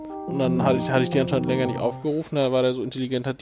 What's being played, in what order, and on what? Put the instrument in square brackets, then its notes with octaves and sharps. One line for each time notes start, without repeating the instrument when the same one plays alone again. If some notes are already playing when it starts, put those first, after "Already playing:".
Already playing: [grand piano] D#4
G4
F3
F2
D#4
G4
F3
F2
D#3
A#3
C3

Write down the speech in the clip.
Und dann Mhm. hatte, ich, hatte ich die anscheinend länger nicht aufgerufen, da war der so intelligent, hat